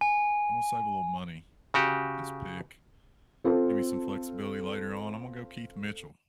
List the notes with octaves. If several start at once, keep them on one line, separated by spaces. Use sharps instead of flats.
G#5
C#3 F#4 G4
C4 F4 A4